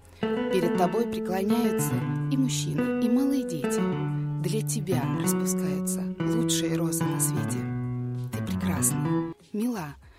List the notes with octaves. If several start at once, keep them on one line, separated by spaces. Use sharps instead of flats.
A3
B3
B3
A3
F#3
A3
A3
A3
D3
B2
D3
B3
A3
F#3
D3
B2
D3
E3
F#3
E3
E3
D3
A2
B2
A2
F#2
F#2
B2
D3
E3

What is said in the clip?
Перед тобой преклоняются и мужчины, и малые дети. Для тебя распускаются лучшие розы на свете. Ты прекрасна, мила,